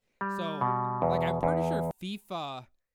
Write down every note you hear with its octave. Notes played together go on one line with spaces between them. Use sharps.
G3
B2
E2
E2